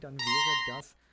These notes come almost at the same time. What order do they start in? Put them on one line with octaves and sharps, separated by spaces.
A#5 B6 C6